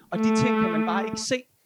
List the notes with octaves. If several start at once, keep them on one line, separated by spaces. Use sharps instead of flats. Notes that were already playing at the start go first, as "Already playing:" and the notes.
A3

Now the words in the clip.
Og de ting kan man bare ikke se.